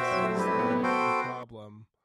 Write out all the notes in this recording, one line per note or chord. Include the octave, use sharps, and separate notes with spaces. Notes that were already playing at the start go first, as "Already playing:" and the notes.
Already playing: F#4 C5 E5 G5
F#3
A3
G3 C4 E4 G4 B4
A3
B3
B3
F#4 A4 C5 G5